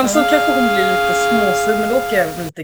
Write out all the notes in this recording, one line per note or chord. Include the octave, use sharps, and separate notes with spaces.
G#4 F5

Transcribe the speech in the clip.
Ja. så kanske hon blir lite småsug, men då åker jag över med lite